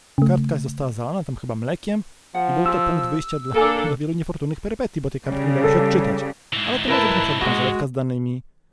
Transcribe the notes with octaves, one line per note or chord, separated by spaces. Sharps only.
C#3 A3
F3 F#5
F4 G4 E6
A#3 D4 A4 A#4 G#5 A#5
C#3 G3
A4
G#2 E3
E4 A#4 B4 A5
G#3 F#4